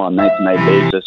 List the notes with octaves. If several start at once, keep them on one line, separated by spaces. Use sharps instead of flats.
E5
C3 E3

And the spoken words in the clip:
on a night to night basis.